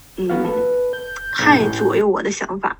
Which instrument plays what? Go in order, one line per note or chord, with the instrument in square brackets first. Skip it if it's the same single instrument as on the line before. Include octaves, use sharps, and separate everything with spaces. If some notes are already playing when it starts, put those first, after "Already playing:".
[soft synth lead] E3 [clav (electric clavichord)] B3 F#4 F5
[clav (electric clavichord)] A4 [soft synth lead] B4
[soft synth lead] G6
[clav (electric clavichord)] B1 G#2
A1 A2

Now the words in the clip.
嗯，太左右我的想法。